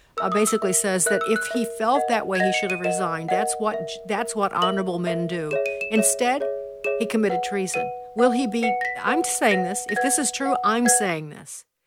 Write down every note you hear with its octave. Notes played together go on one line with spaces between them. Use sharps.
A#4 E5 E6
D#6
E6
A#4 E5
A#4 E5 F#6
E6
F#6
A#4 E5
A#4 D#5 F#5
G#6
A#4 D#5 F#5 A#6
C#7
D#7
A#4 D#5 F#5 E7
A#4 D#5 F#5
A#4 E5
A#4 E5
A#4 E5 F#7
A#4 E5
G#4 C#5 E5 E7
D#7
E7
G#4 C#5 E5 E7
G#4 C#5 E5
G#4 C#5 E5 E7
B4 F#5
B4 F#5 D#7
B4 F#5
B4 F#5 C#7
A#6
B6
B4 F#5
B4 F#5 A#6
A#6
B4 F#5 G#6
B4 F#5
B4 F#5 G#6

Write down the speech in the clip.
uh, basically says that if he felt that way, he should have resigned. That's what that's what honorable men do. Instead, he committed treason. Will he be? I'm saying this. If this is true, I'm saying this